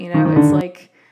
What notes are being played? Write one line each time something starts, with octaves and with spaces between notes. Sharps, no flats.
D#3
D#3
D3